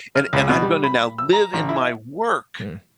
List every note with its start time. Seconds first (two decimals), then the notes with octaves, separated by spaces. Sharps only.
0.16 F6
0.33 C#2
0.49 B2
0.62 G3
0.84 B5
1.18 E6
1.33 A#5
1.53 A1
1.69 E4